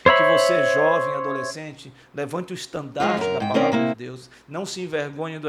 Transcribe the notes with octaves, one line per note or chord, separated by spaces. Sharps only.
C5 C#5 E5 B5
F3 G#3 D#4 F4
F#2 A#4
G#2 G5
D#3 C4 C#4 A#4 C5 D5
C3 A#3 E4